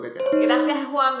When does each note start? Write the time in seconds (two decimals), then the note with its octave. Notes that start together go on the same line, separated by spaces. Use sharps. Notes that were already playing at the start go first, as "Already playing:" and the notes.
0.20 C5
0.26 C#5
0.32 D#4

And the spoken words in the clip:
que queramos. Gracias, Juan.